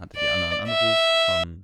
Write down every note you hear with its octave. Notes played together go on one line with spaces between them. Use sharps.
D5
E5